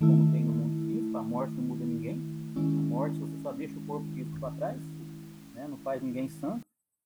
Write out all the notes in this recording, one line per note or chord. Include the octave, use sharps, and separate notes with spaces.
D#3 A3 E4
D#3 G#3 C#4 E4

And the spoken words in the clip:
como tem no mundo físico, a morte não muda ninguém. A morte, você só deixa o corpo físico para trás, né? não faz ninguém santo.